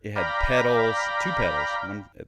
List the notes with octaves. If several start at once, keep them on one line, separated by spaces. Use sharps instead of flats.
D5 F5 G5 A#5 B5